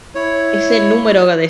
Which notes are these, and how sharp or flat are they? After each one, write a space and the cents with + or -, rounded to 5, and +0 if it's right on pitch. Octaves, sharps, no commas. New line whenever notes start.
E4 +0 C#5 +0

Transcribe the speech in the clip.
ese número de